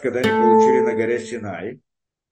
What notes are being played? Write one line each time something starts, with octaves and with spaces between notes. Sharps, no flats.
A3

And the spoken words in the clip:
когда они получили на горе Синай,